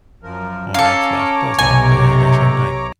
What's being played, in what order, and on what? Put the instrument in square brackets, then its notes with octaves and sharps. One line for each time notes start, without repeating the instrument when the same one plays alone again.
[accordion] F#2 F3 A#4
[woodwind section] C#4 [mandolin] A4 F5 [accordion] C#5 A#5 D6
[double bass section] B1 [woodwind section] C3 [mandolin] G#5